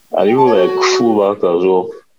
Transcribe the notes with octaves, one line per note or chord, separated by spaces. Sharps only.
A4
G5
A5
C#5
F#4